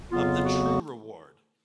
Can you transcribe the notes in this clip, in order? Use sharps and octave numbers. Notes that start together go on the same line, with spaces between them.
F2 C#3 F#3 B3 F4
F#4